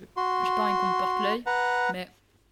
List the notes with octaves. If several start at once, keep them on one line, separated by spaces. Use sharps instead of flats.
F#4 C6
B4 F#5 A#5